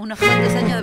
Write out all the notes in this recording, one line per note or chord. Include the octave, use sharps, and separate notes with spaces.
A#2 F3 G#4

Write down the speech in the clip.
unos cuantos años de